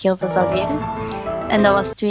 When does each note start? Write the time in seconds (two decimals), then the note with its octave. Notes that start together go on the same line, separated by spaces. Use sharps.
0.21 E3 D5
0.31 A#4
0.37 G2 D5
0.51 A#1 E5
0.61 A5
0.67 A3
0.81 A2 A5
0.97 A2
1.12 G3 G5
1.26 A1 E5
1.41 E2 E5
1.56 C3 C5
1.71 A4